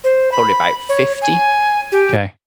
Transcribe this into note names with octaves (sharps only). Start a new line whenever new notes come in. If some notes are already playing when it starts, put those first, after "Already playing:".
C5
B5
C#5
G#5
G4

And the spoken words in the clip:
probably about fifty. Okay.